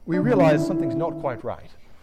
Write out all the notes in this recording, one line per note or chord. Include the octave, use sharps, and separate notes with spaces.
D4
D3
C#4
D#3
E4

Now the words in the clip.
We realize something's not quite right.